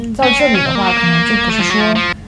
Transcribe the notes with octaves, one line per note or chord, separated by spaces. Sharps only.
C#4
C4
C#4
C4
A#3
A3
F3
F#3
F3
F3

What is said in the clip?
到这里的话，可能就不是说